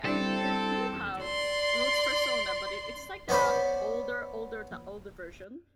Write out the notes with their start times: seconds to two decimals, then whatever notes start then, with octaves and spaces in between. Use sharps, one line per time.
0.04 G3 C4 D4 E4 A4
1.23 D5 C6
3.29 B3 C#4 C5 D5 B5